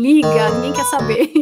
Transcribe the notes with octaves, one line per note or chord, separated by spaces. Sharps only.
D#3
F2
B4
D2